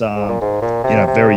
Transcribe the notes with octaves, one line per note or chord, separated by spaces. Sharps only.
G#2
A#2
G#2
A#2
C3
C3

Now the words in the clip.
um, you know very